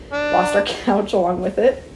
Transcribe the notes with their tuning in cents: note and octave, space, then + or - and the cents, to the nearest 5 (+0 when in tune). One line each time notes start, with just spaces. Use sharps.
D4 +10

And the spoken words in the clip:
lost our couch along with it.